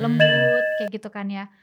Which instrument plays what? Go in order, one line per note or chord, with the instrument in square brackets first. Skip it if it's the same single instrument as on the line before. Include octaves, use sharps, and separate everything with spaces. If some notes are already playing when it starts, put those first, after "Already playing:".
[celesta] D#5 G#6 A6 E7 F#7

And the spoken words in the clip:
lembut kayak gitu kan ya